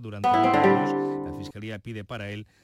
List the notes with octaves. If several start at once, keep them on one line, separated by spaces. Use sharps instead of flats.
B3
E4
C4
D3
G3